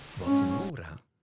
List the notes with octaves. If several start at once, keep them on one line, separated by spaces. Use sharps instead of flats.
G#2 C#4